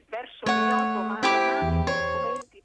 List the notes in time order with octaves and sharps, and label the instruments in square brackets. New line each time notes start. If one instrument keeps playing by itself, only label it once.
[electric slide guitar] A3 [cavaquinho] C#5 F#5
[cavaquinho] E4 G4 D6 [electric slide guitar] C5
[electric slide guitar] E2
[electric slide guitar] C5 [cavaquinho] C#5